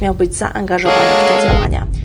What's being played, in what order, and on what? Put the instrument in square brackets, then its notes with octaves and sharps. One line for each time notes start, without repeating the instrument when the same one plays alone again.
[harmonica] A#3 D4 F#4 [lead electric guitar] G#4 D#5 [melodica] A4 F5 [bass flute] C#5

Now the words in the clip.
miał być zaangażowany w te działania.